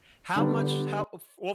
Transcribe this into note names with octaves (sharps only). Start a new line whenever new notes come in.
D3 G3 B3 D4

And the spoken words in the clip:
How much? How well?